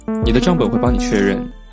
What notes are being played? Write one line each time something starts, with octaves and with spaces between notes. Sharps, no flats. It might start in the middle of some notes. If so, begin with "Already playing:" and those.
A3
A#3
B3
A#3
B3
B3
B3